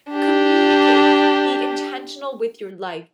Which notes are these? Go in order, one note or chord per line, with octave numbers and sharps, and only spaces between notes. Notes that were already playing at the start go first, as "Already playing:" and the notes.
D4 G4